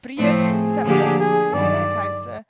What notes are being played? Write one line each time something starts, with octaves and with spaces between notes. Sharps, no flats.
A2 F3 A3 C4
G#4
D3 F3 A#3 D4 G4
G#4
G2 D#3 F#3 D5